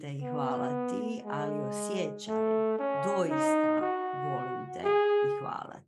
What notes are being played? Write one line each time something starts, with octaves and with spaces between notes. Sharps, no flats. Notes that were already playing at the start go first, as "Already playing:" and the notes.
B3
G#3
A3
C#4
D#4
F#4
G#4